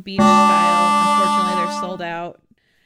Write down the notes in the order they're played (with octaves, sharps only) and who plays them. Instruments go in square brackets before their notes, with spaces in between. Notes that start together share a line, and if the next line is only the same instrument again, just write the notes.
[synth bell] G#3 [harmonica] D4